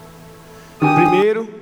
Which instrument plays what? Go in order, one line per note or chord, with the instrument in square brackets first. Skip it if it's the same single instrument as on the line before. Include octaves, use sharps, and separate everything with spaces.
[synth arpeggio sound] D#3 [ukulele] D4 F#4 G#5 [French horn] G4 [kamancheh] D#6